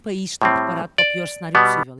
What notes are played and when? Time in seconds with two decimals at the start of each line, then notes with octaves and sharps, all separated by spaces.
0.42 A2 G3 C4
0.98 D5
1.55 B2 G3 B3